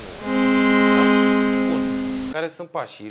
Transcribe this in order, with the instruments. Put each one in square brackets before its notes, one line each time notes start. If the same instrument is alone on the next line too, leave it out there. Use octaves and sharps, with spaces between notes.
[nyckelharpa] G#3 C4